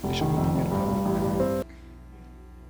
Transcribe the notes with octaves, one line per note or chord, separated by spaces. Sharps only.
F1
D#3
F2
F1
G2
G2
A1
G2
C4